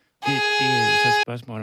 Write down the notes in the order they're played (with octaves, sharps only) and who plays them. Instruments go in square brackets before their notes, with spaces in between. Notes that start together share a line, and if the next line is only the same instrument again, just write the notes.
[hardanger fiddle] G#4